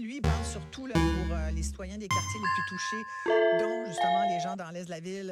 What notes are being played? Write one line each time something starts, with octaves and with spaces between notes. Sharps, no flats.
D#2
C#2 E3
G2 C6
C6 G#6 A6
F4 A4 E5
F5 G#5